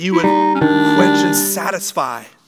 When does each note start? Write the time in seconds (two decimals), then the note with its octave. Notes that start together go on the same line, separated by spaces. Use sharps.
0.12 E4
0.24 G3 D#4
0.55 C#4
0.61 D#3 D4
0.99 G3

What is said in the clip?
you would quench and satisfy